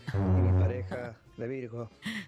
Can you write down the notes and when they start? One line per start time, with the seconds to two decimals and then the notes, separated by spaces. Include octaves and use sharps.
0.14 G2
0.25 F#2